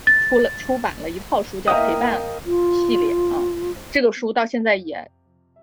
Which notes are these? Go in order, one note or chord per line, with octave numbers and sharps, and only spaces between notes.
A6
A#3 B3 E4 A#4 D#5 F5 G5 D#6
F4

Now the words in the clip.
出了出版了一套书，叫陪伴系列啊。这个书到现在也，